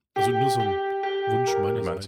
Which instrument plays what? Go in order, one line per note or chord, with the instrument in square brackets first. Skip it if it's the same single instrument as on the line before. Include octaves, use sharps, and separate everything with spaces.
[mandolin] G4
G4
G4
A#4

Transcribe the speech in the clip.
Also nur so ein Wunsch meinerseits.